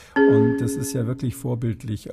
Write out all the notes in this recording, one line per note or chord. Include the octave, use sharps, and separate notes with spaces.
C#4 G#4